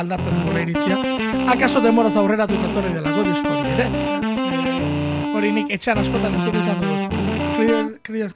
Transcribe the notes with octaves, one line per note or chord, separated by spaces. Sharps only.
F2 C3
F3
G3
D4
C4
C4
A3
C2 C3 C4
D4
C2 C3 A3
D4
D4
D4
C2 C3 C4
D4
A3
C4
C4
C4
F2 D3 D4
C2 C3 C4
G3
F3
F3
G3
F2 D3 A3
G3
A3
D4
D4